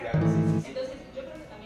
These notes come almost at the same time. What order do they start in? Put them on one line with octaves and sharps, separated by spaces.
D#3 G#2 E3 A3